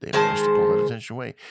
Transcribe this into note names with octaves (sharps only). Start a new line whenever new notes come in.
D#3 G#3 C5 A5